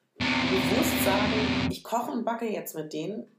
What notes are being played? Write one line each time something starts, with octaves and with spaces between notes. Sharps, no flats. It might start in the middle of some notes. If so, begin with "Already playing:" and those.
E2 C3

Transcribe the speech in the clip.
bewusst sagen, ich koche und backe jetzt mit denen.